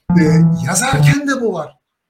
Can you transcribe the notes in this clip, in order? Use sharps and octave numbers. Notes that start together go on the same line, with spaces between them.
F3
E3
D3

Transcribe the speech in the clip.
e, yazarken de bu var.